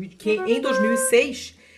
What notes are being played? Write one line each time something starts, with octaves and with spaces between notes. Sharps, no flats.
D#4
F#4
A#4
C5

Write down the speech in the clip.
que em 2006